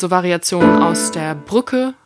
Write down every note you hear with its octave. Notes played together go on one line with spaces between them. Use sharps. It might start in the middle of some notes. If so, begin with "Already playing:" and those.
A3 D4 B4